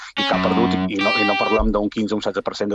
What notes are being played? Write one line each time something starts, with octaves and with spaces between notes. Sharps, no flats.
C#4
F#2
G4